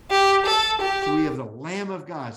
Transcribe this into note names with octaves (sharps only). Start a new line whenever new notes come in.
G4
A4
G4